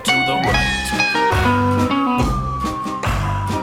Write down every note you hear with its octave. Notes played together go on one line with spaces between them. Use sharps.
F#5
G#5
G#5
A#4
F#4
B3
C#4
B3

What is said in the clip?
to the right.